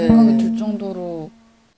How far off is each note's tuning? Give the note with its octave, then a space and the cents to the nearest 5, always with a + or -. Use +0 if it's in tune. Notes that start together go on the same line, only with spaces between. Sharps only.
A#3 -45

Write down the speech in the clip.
생각이 들 정도로